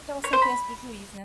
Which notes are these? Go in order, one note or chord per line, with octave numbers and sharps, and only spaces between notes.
C#5
C5
B5